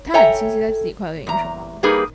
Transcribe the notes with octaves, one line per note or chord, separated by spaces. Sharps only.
A4 C#5 E5 G5 G#5 A#5
E2 A#5
G3 A#3 D#4 G#4 B4